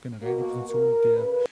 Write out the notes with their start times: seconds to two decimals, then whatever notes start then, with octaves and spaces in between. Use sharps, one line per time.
0.21 B2 A#3 F#4
0.69 A#4
1.15 C#3 B4